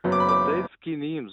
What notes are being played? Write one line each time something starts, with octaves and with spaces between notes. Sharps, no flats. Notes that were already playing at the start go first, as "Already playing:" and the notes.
F#1 F#2 F#3 B3
D6
B5
D6